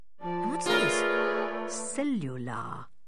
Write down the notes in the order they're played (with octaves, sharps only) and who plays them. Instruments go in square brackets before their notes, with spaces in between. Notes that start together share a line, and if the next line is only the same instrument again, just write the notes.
[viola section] F3 D5 [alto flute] A5
[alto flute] A3 [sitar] F4 A#4 [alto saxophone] G#4 [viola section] B4 C#5 D5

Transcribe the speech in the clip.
And what's this? Cellula.